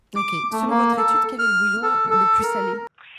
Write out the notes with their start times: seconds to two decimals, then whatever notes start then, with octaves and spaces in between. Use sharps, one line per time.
0.16 D6
0.52 A3
0.70 A#3
0.98 A4
1.39 F6
1.83 A4
2.10 A4
2.43 A#4